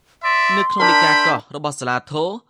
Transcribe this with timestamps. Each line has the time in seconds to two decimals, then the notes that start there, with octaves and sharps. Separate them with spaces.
0.24 D5 E5 C6
0.80 D4 A#4 E5 G5 B5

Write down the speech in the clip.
នៅក្នុងនីកាកោះរបស់សាលាធរ